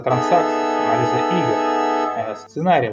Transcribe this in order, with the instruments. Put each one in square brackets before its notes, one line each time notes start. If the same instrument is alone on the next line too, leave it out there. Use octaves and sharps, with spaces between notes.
[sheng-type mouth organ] B3 D#4 G#4 A4 E5 E6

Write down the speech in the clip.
транзакций, анализа игр, э, сценария